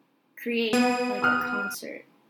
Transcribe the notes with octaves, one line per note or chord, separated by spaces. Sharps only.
B3 D#7
D#6 F6 F#6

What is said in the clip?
create, like, a concert